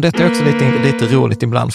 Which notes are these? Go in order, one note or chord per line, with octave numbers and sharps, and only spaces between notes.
A#3 B4